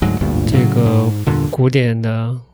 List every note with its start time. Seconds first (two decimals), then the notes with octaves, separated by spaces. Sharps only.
0.02 D2 G#2 F#3 G#3
0.21 G1 D2 G2 A#2
0.52 A2 C#3 E3 F#3
0.86 G#2
1.27 E2 G2 A#2 D3